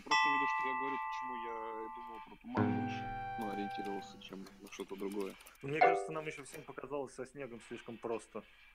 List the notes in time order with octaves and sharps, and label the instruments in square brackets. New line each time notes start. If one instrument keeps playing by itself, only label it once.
[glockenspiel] A5 C6 D6 B6 E7
[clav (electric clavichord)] G#2 [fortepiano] B2 [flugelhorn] G5
[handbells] G4 G#4 B4 D5 F5 F#5